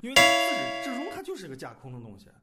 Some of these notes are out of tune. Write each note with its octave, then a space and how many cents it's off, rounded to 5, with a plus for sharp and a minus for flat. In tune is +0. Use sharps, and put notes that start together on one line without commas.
E4 +0 C#5 +15 F5 -5